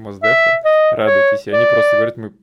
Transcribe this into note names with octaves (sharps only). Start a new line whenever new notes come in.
E5
D#5
C#5
D5